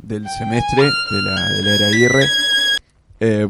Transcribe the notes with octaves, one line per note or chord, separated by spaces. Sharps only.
G5
G#5
F6
F6
G#6
G#6
B6
G#6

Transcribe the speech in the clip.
del semestre de la, de la era Aguirre, eh,